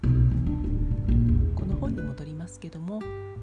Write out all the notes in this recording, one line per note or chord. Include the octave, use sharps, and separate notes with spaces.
B1
E3
D4
D1
D3
A#1
E2
C#3
D3
A3